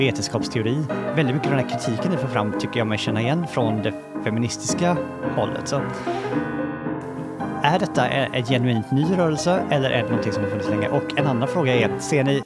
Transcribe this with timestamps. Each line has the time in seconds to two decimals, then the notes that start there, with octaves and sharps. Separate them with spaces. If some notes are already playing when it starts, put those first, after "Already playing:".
Already playing: D2 D3 F3 F5
0.36 F2 D3 G#3
0.89 B1 B2 G3 D#5
1.08 D5
1.26 G4
1.44 B1 B2 G3 F4
1.58 D#5
1.72 F5
1.84 D#5
1.98 B1 B2 G#3 D5
2.17 C5
2.34 B4
2.52 G#1 G#2 D#3 G#3 B4
2.79 G4
3.06 G1 G2 F3 G#3 D5
3.24 F5
3.42 G5
3.61 D2 D3 G3 D#5
3.70 F5
3.78 D#5
4.15 G#1 G#2 D#3 G#3
4.69 F1 F2 D3 F3 G#3 D#5
4.96 C5
5.23 F1 D#2 D3 C5
5.78 C2 B2 G3
6.07 F4
6.15 G4
6.24 G#4
6.31 F1 D#2 D3 B4
6.58 C5
6.86 F1 F2 D#3
7.40 F1 D#2 D#3 G#3 G5
7.94 D2 C3 F3 G#3
8.48 C2 C3 G3 F5
8.75 G5
9.02 F1 F2 D#3 G#5
9.20 G5
9.38 D#5
9.49 G5
9.56 F2 D#3 G#3 F5
9.74 D5
9.92 B4
10.01 C5
10.09 D#2 D3 G3 B4
10.17 C5
10.26 B4
10.34 C5
10.43 B4
10.52 C5
10.60 B4
10.65 G1 G2 D#3 G#3 C5
10.77 B4
10.85 C5
10.94 B4
11.19 B1 B2 G3 C5
11.47 B4
11.68 G4
11.73 D2 C3 G3 G#4
11.91 G4
12.09 G4
12.27 G#3 G4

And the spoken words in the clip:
vetenskapsteori, väldigt mycket av den här kritiken ni får fram tycker jag mig känna igen från det feministiska hållet. Så är detta en genuint ny rörelse eller är det någonting som har funnits länge? Och en andra fråga är, ser ni,